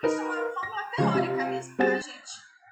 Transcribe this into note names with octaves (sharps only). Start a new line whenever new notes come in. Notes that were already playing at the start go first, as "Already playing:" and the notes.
D#4 A#4 B4
A#6
C#3 F3 G#3
C3 F4
G3 C4 F#4 G#4 A6 E7